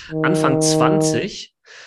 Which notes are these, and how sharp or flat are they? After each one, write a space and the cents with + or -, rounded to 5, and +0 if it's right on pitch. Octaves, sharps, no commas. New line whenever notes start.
D#3 +10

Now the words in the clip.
Anfang 20,